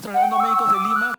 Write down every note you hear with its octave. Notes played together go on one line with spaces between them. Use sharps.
F#5
G5
C#6
E6
E6
E6
D6
E6
F#6